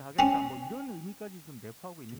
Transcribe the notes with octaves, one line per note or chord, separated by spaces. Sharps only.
C4 C#4